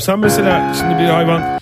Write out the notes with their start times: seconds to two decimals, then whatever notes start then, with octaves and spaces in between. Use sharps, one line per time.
0.23 C#2 C#3 G#3 F#6
0.51 G#5
0.80 F#5
1.38 F#5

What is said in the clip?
Sen mesela şimdi bir hayvan